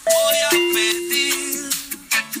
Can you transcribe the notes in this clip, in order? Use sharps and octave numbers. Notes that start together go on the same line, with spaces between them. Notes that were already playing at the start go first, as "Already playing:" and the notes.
E5
F4 C7 F7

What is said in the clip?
Voy a pedir